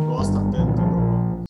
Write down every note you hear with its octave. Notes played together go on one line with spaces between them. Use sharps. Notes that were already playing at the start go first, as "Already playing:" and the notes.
Already playing: D#3
G1 G2
C2 A#2 F3
D#3
F3
A#1 A#2